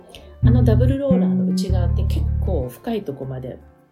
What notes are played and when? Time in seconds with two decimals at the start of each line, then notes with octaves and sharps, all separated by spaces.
0.43 G#1 E2 B2 B3
1.10 F#3
1.69 D1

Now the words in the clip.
あのダブルローラーの内側って結構深いとこまで